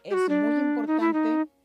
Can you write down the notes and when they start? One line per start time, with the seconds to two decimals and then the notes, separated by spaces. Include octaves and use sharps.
0.11 G4
0.14 F#4
0.29 D4
0.87 D#4
1.00 E4
1.13 D#4